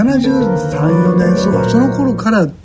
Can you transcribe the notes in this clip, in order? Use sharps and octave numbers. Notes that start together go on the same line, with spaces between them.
D3
A#3 A4 B4
D3 A#4 C5
D#3
D#3 B4 C#5
D5
F#3 B4 C#5
F#3 B4 C#5
A3 C5 D5
F#3 B4 C#5
A#2 A#4 C5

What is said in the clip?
734年そその頃から